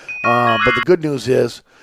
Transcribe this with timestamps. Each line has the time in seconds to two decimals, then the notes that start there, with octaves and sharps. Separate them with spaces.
0.09 D#7
0.24 C#6 F6 A#6 D#7
0.45 C#6 G#6 F#7
0.59 D6 E6 F#6 G#6 C7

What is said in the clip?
Uh, but the good news is